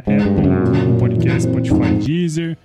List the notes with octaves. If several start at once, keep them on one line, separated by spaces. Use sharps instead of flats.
G#2 G#3
G2
F2 C4
F#2
A#2
A#2
E3
C4
F2 G#2